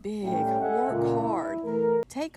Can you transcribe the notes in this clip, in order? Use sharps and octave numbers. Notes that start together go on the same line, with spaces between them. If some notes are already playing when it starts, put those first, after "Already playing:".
A2 G3 C#4 G5
A4 D#5 E5 F#5 G#5
C#2 A#2
E4
E3 A3 A#4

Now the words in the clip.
big, work hard, take